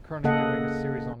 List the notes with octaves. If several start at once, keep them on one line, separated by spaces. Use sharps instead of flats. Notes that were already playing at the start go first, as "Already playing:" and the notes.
C#3 A#3 A4 D#5 F#5